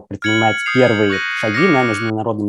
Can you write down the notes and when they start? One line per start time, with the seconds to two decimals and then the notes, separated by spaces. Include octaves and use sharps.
0.22 F6 G#6 C#7 F#7
0.66 D#6 G6 C7 F7
1.10 C#6 F#6 A#6 D#7
1.54 D6 F6 A#6 C#7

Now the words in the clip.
предпринимать первые шаги на международном